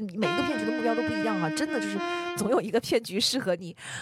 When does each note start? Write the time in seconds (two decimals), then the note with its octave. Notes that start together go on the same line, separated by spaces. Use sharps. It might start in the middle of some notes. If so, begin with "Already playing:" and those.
0.22 F4
0.52 D#4
1.69 D#4
1.98 F4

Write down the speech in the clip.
每一个骗局的目标都不一样啊，真的就是总有一个骗局适合你。